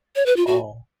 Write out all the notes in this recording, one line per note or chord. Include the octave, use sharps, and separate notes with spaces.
C#5
B4
F4
F#4